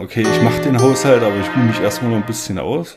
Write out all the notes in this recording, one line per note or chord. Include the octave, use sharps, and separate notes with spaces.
E2 D4 F#4
F3 D#4 G4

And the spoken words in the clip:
okay, ich mache den Haushalt, aber ich ruhe mich erstmal noch ein bisschen aus